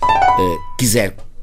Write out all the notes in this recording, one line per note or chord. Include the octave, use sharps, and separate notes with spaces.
B5
A5
G5
F#5
B5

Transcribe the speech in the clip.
eh, quiser